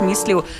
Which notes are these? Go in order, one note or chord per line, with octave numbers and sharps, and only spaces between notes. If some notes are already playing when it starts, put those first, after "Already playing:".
Already playing: A#2 D3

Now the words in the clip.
mislil,